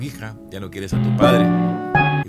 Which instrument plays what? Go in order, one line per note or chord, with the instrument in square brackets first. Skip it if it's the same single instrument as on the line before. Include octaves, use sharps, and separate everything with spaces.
[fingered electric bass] B2 G#3
[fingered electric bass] A2 F3 A3 [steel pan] D4 D5 [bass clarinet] F#4
[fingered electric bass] D3 C#4 [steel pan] G#5